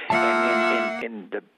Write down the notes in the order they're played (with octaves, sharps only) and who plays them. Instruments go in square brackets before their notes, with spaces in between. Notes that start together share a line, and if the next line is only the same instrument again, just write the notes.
[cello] A#3 F#5 [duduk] F4 [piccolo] E5 [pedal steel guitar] A5 E6